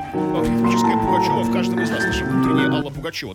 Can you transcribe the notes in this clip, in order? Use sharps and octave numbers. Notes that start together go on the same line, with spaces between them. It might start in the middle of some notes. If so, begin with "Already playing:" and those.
Already playing: G5
D#3 F#3
A#2
F#3 C6
A#5
A2 A5
F#3 A#5
A#2
F#3
A2 A6
G6
F#3 A6
C3
D6
D#3 F#3 D#6
F#6